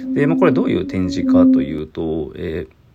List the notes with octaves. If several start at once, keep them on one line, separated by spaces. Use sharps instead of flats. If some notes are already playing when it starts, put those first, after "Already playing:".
Already playing: C4
C#4
C4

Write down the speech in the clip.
で、まあこれどういう展示かというと、えー